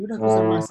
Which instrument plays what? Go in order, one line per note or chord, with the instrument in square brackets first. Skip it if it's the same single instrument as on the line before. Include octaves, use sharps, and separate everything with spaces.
[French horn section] A2